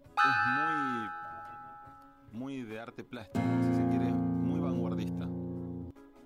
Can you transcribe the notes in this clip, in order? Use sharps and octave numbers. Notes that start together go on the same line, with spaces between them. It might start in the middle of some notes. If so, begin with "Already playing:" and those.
G#5 D#6 E6 F#6 G6 A6
F2 A#2 F3